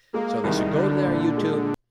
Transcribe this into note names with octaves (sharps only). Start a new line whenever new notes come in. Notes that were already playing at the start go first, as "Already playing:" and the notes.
G#3 A#3
C2 D#3
D3 D4
A#2
G#3